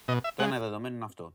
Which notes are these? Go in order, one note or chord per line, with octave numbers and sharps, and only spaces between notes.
B2 D#5
E5
G#3 F#5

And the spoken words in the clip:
Το ένα δεδομένο είναι αυτό.